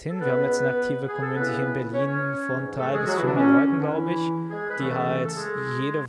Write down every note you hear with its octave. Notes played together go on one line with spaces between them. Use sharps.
A4
C#2 B2 B3 B4
G#4
A4
C#2 C#3 E3 B3 B4
C#4 C#5
C#4 C#5
G#2 E3
A3 A4
G#3 G#4
F#3 F#4
E3 E4
D3 D4
C#4
E2 D3 C#4
D3 D4
E3 E4
G#3 G#4
B4
F#2 C#3 E3 A3 A4
A4
G#3 G#4